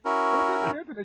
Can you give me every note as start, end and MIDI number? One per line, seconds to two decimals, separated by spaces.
0.05 0.71 61
0.05 0.71 64
0.05 0.71 66
0.05 0.71 70